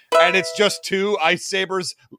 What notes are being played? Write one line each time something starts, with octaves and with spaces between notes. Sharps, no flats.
B4 E5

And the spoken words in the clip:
and it's just two ice sabers